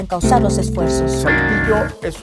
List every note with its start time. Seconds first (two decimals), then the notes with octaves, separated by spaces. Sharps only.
0.23 C2 C3 A3
0.79 C3
1.26 F#2 D#3 A#3 D4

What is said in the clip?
encauzar los esfuerzos. Saltillo es